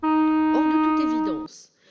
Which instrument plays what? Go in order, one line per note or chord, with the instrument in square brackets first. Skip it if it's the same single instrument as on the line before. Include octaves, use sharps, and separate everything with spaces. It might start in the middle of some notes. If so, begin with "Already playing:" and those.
[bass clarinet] D#4